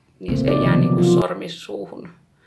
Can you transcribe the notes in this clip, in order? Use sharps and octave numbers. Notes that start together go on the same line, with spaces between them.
A#2 C#3 A3 A#3 C4
D#4 G4 C#5 D5
C3 D#3 F3
F3 F#3 B3
F3 F4